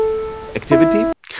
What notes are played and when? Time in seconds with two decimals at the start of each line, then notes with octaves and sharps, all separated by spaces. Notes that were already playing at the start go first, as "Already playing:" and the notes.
Already playing: A4
0.71 E4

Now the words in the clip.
activity.